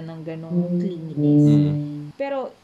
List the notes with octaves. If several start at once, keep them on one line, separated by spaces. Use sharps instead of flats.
F3
D3